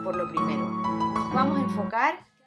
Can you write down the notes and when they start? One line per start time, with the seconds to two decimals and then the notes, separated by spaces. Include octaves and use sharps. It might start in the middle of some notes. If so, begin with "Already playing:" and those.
Already playing: A2 E3 E6
0.13 D#6
0.37 A2 F#3 C#6
0.84 A2 E3 B5
1.00 B5
1.16 C#6
1.31 G#2 F#3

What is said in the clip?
por lo primero. Nos vamos a enfocar